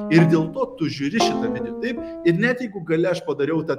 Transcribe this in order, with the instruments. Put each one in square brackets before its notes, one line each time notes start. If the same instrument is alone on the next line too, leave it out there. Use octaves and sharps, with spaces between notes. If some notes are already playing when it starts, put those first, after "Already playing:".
Already playing: [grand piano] G#3
[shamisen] C#4 D#4
[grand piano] A3 [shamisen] F4 G4
[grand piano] C4
B3
A#3
E4